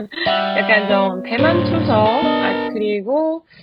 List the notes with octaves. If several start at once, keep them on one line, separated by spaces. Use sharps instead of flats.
G3 E5 F#5
B3 C#5
G2 A#2 D4 C5 C#5
A#4 A5
B3 D4 D#5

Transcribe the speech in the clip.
약간 좀 대만 추석, 아, 그리고